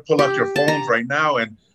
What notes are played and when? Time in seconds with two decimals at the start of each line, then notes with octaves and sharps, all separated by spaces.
0.19 G4
0.56 A5
0.68 A#5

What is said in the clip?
Pull out your phones right now and